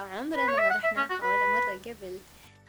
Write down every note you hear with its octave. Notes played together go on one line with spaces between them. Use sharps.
B4
C#5
E5
F#5
E5
C#4
F#4
B4